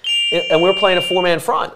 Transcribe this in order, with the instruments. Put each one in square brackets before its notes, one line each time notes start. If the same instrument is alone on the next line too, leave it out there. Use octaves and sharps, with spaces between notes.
[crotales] D7 F7 G7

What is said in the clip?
and and we were playing a four-man front.